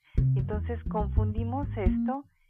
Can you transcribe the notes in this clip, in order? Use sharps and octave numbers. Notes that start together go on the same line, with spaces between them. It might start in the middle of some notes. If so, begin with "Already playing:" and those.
C3
F#2
E2
F3
C2
G2
G2
G#1
A#3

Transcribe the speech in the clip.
Entonces confundimos esto